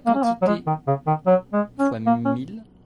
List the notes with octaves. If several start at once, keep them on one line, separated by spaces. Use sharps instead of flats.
A#3
C#4
A#3
F#3
G#3
D#3
C#3
D#3
F#3
G#3
C#4
A#3
C#4